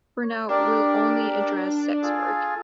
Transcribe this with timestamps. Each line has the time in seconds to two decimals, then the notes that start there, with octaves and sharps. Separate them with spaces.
0.23 C#5
0.49 D4 G4 A#4 D5
2.03 F4 G#4 A4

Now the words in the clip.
for now, we'll only address sex work,